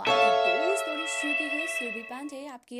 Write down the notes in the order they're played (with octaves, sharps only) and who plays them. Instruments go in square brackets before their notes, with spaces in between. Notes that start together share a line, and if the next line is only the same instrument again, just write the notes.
[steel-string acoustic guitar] A4 C#5 F5 [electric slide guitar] E5